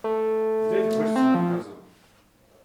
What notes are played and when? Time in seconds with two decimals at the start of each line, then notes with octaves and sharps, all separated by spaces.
0.04 A3
1.16 C4
1.35 F3